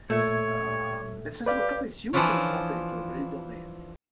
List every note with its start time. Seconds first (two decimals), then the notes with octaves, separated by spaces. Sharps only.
0.10 A#2 A3 C#5 E5 G#6
1.46 G4 B4 D5 F5
2.13 E3 F3 D4 E4 F4 C#5